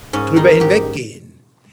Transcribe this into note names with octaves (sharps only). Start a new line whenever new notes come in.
G#2 C#4
D#3 G3 D#4
G#2 G4